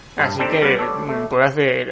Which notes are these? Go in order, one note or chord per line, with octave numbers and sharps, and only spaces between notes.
G2
C4 D4 D#4 G4 A4 C5
G3 B3 B4
A4 C#5 D5
A3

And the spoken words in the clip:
así que mm, puedo hacer.